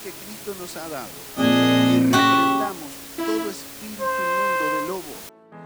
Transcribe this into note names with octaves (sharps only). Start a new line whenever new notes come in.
F2 A#2 D4 G#4 D#5
C#3 F#4 G4 E5
E4
C5